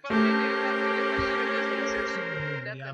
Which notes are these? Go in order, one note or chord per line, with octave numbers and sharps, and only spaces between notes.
A3 C#4 G4 A#4 C5